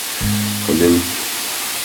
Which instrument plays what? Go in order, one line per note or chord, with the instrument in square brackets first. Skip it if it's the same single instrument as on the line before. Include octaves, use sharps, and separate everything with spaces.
[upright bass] G#2 C4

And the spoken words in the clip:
von dem